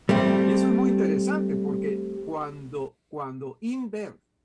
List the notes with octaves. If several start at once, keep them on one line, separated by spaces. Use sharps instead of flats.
G3 A3 C4